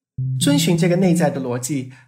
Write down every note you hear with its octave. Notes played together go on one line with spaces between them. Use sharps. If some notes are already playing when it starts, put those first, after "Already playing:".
C3
F3
E3
E3
F3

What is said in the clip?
遵循这个内在的逻辑。